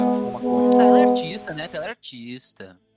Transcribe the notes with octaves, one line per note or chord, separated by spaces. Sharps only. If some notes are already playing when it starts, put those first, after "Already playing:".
Already playing: G#3 B3
G#3 B3